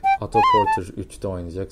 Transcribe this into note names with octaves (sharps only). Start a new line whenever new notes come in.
G5
G#5
C6
B5
A#5
A5